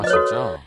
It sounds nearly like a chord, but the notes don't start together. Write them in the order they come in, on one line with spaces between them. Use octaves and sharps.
D#5 B4 C#5 A4 F#4